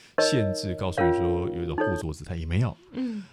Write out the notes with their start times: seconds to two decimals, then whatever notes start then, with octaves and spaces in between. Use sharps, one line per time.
0.18 D#4 A#4 C#5 D#5
0.97 C#4 F4 A#4 C#5 F5
1.78 D#4 A4 C#5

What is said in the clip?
限制，告诉你说有一种故作姿态，也没有，嗯。